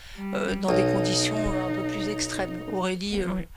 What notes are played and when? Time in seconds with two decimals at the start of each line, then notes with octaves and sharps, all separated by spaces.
0.16 G3
0.69 B1 D#4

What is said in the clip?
euh, dans des conditions un peu plus extrêmes. Aurélie